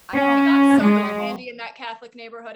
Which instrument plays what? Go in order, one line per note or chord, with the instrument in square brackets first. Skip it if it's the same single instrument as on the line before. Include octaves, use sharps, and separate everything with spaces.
[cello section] C#4
G#3